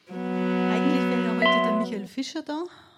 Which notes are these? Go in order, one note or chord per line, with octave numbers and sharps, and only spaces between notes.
F#3 B3
E5 C6